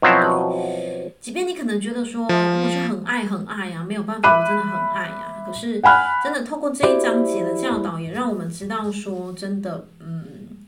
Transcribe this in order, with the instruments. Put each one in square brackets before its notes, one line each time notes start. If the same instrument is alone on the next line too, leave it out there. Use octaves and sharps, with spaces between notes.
[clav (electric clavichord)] B2 F3 F#3 C4 E4
[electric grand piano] F3
[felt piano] E5 B5 D6 F#6 D#7
F#5 G#5 B5 F6 F#6
[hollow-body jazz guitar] E4 F#4 G4 C5 D5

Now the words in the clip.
对，即便你可能觉得说，我就很爱很爱呀，没有办法，我真的很爱呀。可是真的透过这一章节的教导，也让我们知道说，真的，嗯，